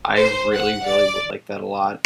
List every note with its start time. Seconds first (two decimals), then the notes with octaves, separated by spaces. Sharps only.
0.16 C5
0.53 F#5
0.85 D5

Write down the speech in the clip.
I really, really would like that a lot.